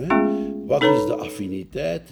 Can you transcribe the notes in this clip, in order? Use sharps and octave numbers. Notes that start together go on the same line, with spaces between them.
G#3 A3 B3 C#4 F4 G#4
D#4 A4 B4 C#5 A#5 B5